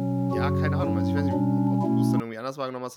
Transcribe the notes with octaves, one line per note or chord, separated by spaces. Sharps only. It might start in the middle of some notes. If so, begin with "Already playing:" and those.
Already playing: B2 F#3 C#4
F#2 C#3 F#3 F#4
G2 F#3 C#4 E4
B2 G3 C#4 D4
B2 A3 C#4 E4